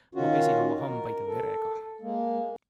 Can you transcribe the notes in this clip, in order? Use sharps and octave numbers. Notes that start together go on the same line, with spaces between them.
D#3 C#4 F4 F#4
A#4
A4
G#3 A#3